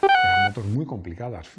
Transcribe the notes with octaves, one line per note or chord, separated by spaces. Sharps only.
G4
G5
F#5